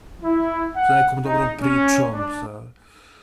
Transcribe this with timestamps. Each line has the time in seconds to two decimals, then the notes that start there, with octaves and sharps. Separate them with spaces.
0.22 E4
0.75 F#5
1.25 D#4
1.61 C#4
2.13 D4